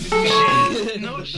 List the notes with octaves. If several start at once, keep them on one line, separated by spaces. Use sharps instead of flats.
A4
C#5
C#5